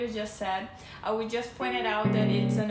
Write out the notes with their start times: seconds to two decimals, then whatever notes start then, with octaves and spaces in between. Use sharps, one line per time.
1.61 F#4
2.04 C3 G3 A#3 C#4 G4 G#4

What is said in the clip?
you just said. Uh, I would just point it out that it's an